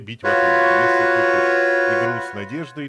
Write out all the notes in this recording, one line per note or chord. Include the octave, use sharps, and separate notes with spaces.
F4 F#4 B4 C#5